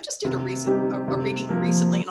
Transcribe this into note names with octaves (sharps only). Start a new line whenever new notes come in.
C3
G3 C4 D#4 G4
C3
F3 A#3